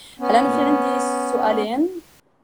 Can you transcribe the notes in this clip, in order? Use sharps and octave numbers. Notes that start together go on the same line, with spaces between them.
B3 C#4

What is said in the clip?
هلا أنا في. عندي سؤالين.